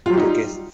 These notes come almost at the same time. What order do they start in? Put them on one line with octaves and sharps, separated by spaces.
F4 F#3 G4 D#4 G3